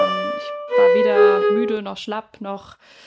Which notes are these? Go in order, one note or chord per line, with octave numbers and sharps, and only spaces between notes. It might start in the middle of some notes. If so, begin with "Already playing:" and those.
Already playing: D5
B4
G#4